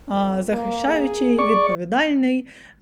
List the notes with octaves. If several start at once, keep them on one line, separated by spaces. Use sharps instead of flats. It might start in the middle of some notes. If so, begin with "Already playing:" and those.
F2
A#3
G#4
D5 C#6